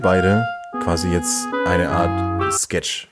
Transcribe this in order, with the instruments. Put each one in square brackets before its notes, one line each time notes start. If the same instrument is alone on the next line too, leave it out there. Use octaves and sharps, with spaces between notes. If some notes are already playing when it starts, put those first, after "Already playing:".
[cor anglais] F5
[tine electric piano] B3 [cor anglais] G#4
[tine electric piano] C#4 [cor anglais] B4
[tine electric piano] F#2 E4 F5 [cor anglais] G#4
[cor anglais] G4 [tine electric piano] C#6 E6 G6